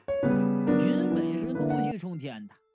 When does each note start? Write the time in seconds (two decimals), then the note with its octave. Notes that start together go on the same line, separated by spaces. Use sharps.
0.08 C#5
0.23 C#3 G3 B3 B4
0.67 F#3 B3 D4 A#4
1.11 E3 B3 E4
1.55 D3 A#3 D4 B4
1.70 F#5